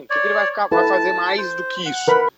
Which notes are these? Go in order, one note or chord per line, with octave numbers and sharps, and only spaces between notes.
C#5 D5
E4 A4 B4 A5
C5
F#5
A#4 B4 B5